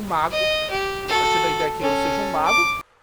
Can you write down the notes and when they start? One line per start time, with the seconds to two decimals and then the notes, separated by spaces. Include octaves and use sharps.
0.31 D#5
0.70 G4
1.09 F#4 A4
1.80 C#4 A4
2.45 D6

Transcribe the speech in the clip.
mago, a partir da ideia que eu seja um mago.